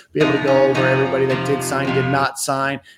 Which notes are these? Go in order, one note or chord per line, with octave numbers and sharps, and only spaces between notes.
F2 C3 F3 D#4
C#4
F2 C3 F3 D#4
F2 C3 F3
F2 C3 F3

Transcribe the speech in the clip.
Be able to go over everybody that did sign, did not sign,